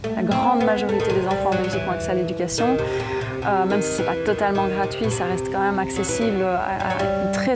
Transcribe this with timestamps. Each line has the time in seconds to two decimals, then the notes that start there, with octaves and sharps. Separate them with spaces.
0.04 A3
0.31 C4
0.61 B3
0.89 A3
1.00 D#3
1.10 C3
1.31 G3
1.52 F#3
1.64 F#3
1.73 E3
2.58 D#3
2.79 C3
3.00 C3
3.21 C3
3.42 C3
3.70 D#3
3.98 E3
4.27 D#3
4.55 D#3
4.83 C3
5.04 B2
5.11 C3
5.96 F#3
6.08 E3
6.21 F#3
6.80 G3
6.90 F#3
6.99 G3